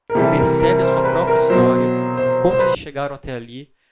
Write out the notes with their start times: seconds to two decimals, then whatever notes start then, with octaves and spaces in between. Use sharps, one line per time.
0.10 A#4
0.15 C3 E3 G3 A4
0.38 A#4
0.60 A#4
0.83 C5
1.05 B4
1.27 A#4
1.50 B2 F#3 C5
2.17 C5
2.51 C5
2.59 B4